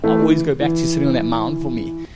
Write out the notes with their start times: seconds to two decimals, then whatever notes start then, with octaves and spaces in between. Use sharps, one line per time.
0.04 E3 A3
0.22 E3
0.61 E3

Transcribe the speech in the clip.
I always go back to sitting on that mound for me.